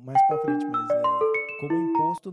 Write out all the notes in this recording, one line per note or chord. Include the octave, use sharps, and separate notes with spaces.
G5
A#4
D4
E6
D5
C6
A4
C#7
E7
E4
A#5